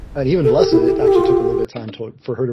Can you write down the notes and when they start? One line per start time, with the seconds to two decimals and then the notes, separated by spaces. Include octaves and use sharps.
0.44 A4
0.59 G4
0.71 E4
0.85 G4
0.99 A4
1.07 G4
1.16 F4
1.24 G4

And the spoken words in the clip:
And even Valessa, it actually took a little bit of time to, for her to